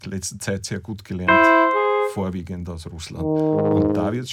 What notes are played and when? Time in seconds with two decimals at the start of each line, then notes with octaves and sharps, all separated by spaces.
1.28 E4 C5
1.74 G#4
3.18 D#3
3.53 G#2